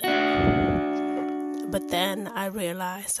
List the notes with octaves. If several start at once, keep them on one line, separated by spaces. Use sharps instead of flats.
D4 F#4